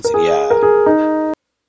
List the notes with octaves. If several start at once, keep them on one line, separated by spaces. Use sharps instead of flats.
A#4
G#4
A#4
G#4
D#4